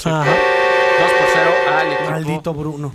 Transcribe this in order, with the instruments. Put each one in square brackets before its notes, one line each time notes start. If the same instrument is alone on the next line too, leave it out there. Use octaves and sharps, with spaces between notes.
[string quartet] F#4 G4 A#4 C5 C#5 A5